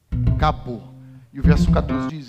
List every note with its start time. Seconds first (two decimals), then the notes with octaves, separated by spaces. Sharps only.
0.12 B2
0.27 C3
0.42 C3
1.44 E3
1.56 F3
1.67 E3
1.78 D3
1.89 C3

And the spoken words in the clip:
Acabou. E o verso 14 diz: